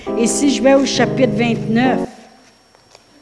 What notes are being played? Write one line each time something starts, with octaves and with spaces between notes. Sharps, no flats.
G#3 C4 E4 G4
C3 D#3 G#3
F#3 A#3 C#4